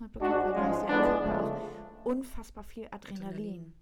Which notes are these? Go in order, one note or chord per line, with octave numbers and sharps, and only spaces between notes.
G#2 G#3 D4 F#4
G#2 F3 G#3 C#4 F4
A2 F3 G#3 B3 D4
C#2 C#3 F3 G#3 A3